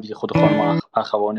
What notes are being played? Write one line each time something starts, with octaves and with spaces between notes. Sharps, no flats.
E3 D4
D#3
E3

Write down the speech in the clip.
دیگه خود خانم اخوان